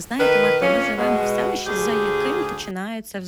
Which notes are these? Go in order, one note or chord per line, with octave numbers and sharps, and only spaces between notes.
D#3 B4
F2 A#3 C#4
B2 G#3
D2 G4 G#4